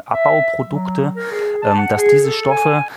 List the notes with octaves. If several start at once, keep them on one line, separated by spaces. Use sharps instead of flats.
E5
F#3
A#4
G#4
A5
F#5
G#4
A4
G#5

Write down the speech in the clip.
Abbauprodukte, ähm, dass diese Stoffe